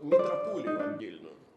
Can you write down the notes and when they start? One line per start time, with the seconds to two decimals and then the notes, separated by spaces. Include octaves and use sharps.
0.12 C5
0.19 D5
0.67 D#4
0.79 D4